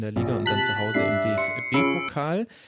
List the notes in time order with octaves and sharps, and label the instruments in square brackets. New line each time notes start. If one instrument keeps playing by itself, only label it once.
[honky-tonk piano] A#1
[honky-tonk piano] C3 [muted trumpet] A5 [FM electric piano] F#6 B6
[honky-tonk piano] G2 D4 [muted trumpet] E5 [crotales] C7
[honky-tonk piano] C6 [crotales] C#7
[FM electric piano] C#3 [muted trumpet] C#4 [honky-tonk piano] F4 B5 [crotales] E6 D7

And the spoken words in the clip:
der Liga und dann zu Hause im DFB-Pokal,